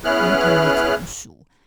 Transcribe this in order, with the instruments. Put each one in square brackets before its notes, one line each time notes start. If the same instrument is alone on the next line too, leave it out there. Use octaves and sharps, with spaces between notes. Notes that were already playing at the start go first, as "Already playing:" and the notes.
[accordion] B3 C#4 E4 G#4 F6 F#6